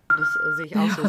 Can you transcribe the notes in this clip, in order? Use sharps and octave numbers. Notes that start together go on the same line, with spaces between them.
F6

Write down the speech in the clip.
Das äh, sehe ich auch so.